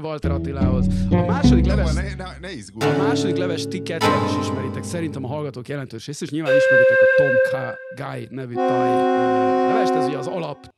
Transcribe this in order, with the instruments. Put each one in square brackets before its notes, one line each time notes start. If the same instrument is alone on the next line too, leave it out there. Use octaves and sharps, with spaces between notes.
[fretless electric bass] E2
D1 G2 F#3
G2 A#2 F3
C2 C#3 B3
[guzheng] A2 D3 C#4 F#4
G2 A#2 G#3 C4 A4 B5
[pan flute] C5
[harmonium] C4 F#4